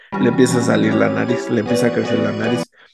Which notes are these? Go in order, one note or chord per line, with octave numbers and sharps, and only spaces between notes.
E3 G3 C#4 F#4
E3 G3 C#4 F#4
C#4 E4 G4 C#5
C#4 E4 G4 C#5
E3 B3 F#4 B4 D5
E3 B3 F#4 B4 D5
E3 B3 E4 B4 D5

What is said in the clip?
le empieza a salir la nariz, le empieza a crecer la nariz.